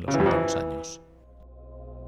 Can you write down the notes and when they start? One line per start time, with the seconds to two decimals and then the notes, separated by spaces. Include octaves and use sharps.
0.08 C#3
0.14 E3
0.20 G2
0.26 F2
0.32 E3